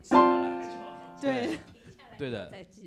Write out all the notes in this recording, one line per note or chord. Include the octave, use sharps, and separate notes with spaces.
C4 F4 D5 A5 C6